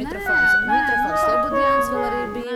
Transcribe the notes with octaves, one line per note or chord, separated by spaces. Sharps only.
F#5
G#5
D#5
C#5
G#4